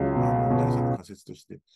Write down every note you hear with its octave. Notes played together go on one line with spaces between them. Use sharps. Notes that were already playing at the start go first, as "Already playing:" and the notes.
Already playing: C#2 F#3
B2
B2